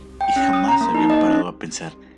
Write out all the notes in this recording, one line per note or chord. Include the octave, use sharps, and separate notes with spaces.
G5
C#4
D#6
A#5
A#3
D#4
D#5
C#4